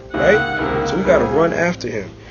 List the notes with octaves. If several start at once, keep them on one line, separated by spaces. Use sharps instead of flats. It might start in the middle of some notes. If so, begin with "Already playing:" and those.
C#2 C3 D#3 A#3 F#5
C#2 C3 D#3 A#3 A#4
C#2 C#3 G#3 C4 F4 G#4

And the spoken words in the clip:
right? So we got to run after him.